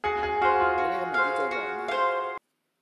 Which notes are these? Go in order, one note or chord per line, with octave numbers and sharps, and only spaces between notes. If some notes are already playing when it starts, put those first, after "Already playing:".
F#4 G#4
G#4
F#4 C5 F5
F4
F#4
C5 F5
F#4
C5 F5